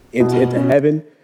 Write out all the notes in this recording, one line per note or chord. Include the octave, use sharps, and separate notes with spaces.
B2
C#4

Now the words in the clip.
into into heaven,